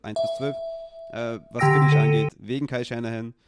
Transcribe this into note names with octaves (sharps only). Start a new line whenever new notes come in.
E5
D3 G4 G5 E6 A#6 D7
A4 D#7